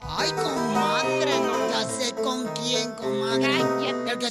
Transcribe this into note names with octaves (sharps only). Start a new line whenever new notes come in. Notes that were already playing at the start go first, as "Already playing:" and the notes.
Already playing: B3
D#3 G4 B4
F#4 A4
D#3
E4 G4
B3 D#4 F#4
C3
A3 E4
D#4
C4 E4
A3
A2
A3
D#3
A3
C3
C3
C4
A3 B3 D#4
B2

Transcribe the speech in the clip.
Ay, comadre, no, ya sé con quién, comadre. Cállate, El que